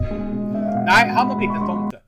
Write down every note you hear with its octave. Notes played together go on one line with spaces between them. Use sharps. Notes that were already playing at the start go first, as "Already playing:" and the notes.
Already playing: B2 D#5
G#3
B2
G#3 E5
F5
B2 F#5
B2 F#5
G#3 B5
B2 B5
C#6
G#3 C6